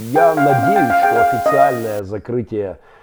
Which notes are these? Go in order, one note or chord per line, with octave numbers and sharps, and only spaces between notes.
G#4 C#5 G5
F5
G5
C#4 F5
G5
F5
G#4 C#5 G5
F5
C#4 D#5